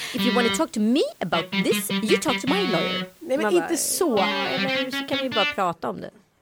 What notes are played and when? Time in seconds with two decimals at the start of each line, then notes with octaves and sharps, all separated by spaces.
0.19 G3
1.33 F#3
1.53 G3
1.71 G#3
1.90 G3
2.09 G3
2.29 G3
2.48 F#3
4.17 G#3
4.31 G3
4.45 F#3
4.58 G3
4.69 C4
4.75 C#4
4.93 C#4
5.13 C#4
5.32 D4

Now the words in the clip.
If you want to talk to me about this, you talk to my lawyer. Nej, men Man inte så. Ja, eller så kan vi bara prata om det.